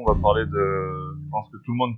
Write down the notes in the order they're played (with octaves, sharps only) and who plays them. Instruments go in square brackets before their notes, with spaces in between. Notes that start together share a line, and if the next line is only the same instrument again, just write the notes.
[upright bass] F2 D3